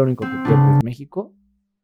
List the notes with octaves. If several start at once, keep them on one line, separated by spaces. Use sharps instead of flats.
C4
C#3 B3 D4